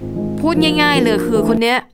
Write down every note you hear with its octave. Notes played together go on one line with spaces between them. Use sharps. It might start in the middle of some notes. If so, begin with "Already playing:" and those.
Already playing: G#2 D#3 G#3 C4 F4
G#2 D#3 G#3 C4 F4
F3 A#3 D4 F#4
F3 A#3 D4 F#4
E3 A3 D4